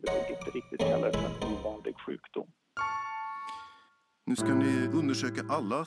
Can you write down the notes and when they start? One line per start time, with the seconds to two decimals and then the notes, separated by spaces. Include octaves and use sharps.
0.07 C5 C#5 D#5 F5 F#5 A#5
0.42 D6
0.80 E2 A2 C4 C#4 G#4 D#5
1.14 G#3 E4 B4 E5 G#5 C6
1.42 C#2 D#4 C5
2.77 A5 C#6 F6
4.38 A2 G3 E4 F#6